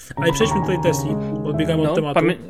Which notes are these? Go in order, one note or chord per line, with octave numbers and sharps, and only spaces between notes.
C#3 A#5
B5
D#2 C#6
A#5
D#2 G#5
C#3
G#3
D#3
E2 E5